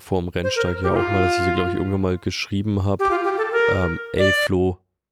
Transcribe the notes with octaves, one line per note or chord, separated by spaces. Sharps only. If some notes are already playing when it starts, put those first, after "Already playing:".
C5
A#4
G4
D#4
F4
G4
F4
G4
A4
A#4
D5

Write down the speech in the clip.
vorm Rennsteig ja auch mal, dass ich dir, glaube ich, irgendwann mal geschrieben habe, ähm, ey Flo,